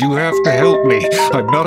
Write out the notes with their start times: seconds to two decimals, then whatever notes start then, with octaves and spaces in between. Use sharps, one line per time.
0.02 G#5
0.17 F5
0.32 G4
0.46 E5
0.62 G4
0.74 D#5
0.86 G4
1.04 D#5
1.19 A#5
1.31 B4
1.48 B5